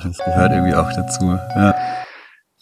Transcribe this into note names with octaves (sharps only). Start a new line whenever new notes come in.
C#5 F#5
B2 G#3 C4
F#5